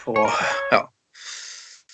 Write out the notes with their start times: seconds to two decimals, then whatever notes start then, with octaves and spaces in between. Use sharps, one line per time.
0.16 C#5
0.25 A#4
0.34 D#6
0.43 C#5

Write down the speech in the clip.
For å Ja.